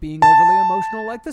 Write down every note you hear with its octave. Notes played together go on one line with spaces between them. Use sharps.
A5